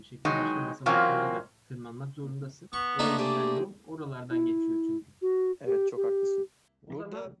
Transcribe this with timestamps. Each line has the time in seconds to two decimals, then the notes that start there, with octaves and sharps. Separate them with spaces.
0.25 D#3 E3 F#3 G#3 D#4
0.86 E3 F#3 A#3 C4 C#4 F4
2.73 B3 C#6
2.99 A3 A#3 D4 D#4 C5
3.19 G4 G#4 C5 D5
4.30 E4
5.22 F#4
5.66 G4
5.97 G4